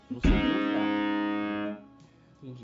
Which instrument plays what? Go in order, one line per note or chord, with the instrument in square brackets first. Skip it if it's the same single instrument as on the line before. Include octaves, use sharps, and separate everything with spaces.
[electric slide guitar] G#3 D#4 [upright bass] C#4